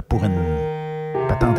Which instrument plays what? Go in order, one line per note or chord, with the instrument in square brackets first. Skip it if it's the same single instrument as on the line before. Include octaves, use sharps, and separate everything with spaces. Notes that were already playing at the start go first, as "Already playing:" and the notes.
[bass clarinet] D#3
[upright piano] A#4
[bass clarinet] C3 [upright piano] G4
[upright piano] F4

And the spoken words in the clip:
pour une patente